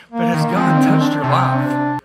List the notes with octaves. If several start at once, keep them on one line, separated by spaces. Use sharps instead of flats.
A#3
D#3 A#3
F3 C4
D#3
D3 C4
D#3
D4
C3 C4
D4